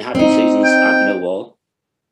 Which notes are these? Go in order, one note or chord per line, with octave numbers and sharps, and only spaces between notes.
C4 D#4
G5